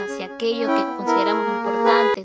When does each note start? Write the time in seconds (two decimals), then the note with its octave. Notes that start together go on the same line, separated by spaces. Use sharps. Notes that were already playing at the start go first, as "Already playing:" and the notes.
Already playing: G#4 G#5
0.09 C#4
0.29 C#4
0.48 C#4
0.60 G#5
0.67 E4 G5
0.87 B3
1.06 E4 A#4
1.26 G#4
1.45 A#3
1.64 G#4
1.84 G#4 B4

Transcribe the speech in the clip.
hacia aquello que consideramos importante,